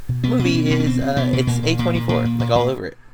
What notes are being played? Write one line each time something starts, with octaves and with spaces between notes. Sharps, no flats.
B2
B2 B3
B2
C#4
B2
B2 C#4
C#4
B2 C4
B2
B2 B3
B2
A#2 A#3
A#2
A#2
A#2
A#2
A#2
A#2
A#2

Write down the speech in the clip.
Movie is uh it's a24 like all over it